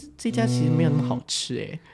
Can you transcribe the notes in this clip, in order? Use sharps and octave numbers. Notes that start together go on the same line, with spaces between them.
B2